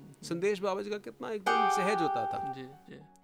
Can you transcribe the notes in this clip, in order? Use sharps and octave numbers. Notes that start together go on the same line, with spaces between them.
G4 G#4 F#5 G5